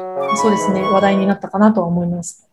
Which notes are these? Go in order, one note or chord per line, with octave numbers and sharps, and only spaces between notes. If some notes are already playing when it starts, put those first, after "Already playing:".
Already playing: F#3
C#3
D6
C#6
G#2 B5
E3
G#2 C#6
E3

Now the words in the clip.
そうですね話題になったかなとは思います。